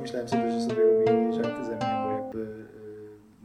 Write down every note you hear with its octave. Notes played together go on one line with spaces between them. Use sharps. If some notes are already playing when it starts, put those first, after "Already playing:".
Already playing: A#3
A#3
A3
A#3
D4
C4